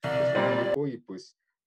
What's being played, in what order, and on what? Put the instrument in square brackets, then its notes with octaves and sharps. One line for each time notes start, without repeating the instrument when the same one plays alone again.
[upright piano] C2 [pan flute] D5
[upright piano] A#2 G3 C4